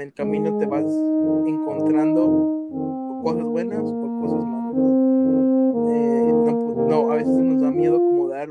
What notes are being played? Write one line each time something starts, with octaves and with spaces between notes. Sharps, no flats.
F2 D#3 G#3
G#2 D#3 D#4
F2 D#3
G#2 D#3
F2 C3 D#3
F2 D#3 C4
F2 D#3 A#3
G#2 D#3 A#3
F2 D#3
F2 D#3 C4
F2 D#3
G#2 D#3 A#3
F2 D#3
F2 C3 D#3 A#3
F2 D#3 C4
F2 D#3 F4